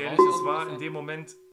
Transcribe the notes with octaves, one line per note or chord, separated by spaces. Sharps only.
F#4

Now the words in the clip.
halt ehrlich, raus aus es war in dem Moment